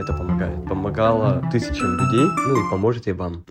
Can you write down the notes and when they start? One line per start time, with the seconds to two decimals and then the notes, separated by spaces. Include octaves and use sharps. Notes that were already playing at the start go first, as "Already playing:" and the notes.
Already playing: D3 E6
0.10 D2
0.29 F3
0.48 D2
0.67 D3
0.86 D2
1.05 B3
1.24 C3
1.43 E3
1.62 D4
1.80 B3 E6
1.99 C3 E6
2.18 E3 E6
2.37 D4 D6
2.55 F3 C6